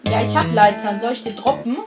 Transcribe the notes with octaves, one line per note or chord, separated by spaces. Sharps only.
G#2
E3
A3
G5
D2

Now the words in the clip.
Ja, ich hab Leitern. Soll ich dir droppen?